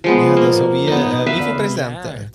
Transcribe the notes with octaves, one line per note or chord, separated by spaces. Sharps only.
F3 G#3 B3
A#3
B3 D#4
B4 E5 F5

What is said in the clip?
Wir haben ja so wie. Der Äh, wie viele Präsidenten?